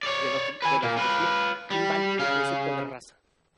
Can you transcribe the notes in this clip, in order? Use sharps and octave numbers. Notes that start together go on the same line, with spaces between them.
C#5 D5
B4 G#5
A#2 A#3
F4 B4
G3
C#3 F5